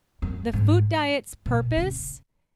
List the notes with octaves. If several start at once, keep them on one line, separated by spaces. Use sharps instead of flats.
F#2
G#2
A#2
C#3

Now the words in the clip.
The food diet's purpose